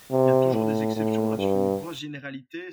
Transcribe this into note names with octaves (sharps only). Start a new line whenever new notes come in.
C3
A2
A2
G2